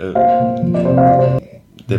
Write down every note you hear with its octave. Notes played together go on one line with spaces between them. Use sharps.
A#3 C5 F5
A#2
F3
D5
C3 C5
C5 F5
C3 D5
C5